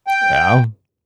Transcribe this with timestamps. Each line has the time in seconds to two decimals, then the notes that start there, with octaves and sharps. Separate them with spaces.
0.07 G5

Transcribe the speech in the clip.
Ja.